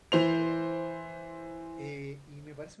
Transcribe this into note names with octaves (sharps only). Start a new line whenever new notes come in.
E3 C5 F7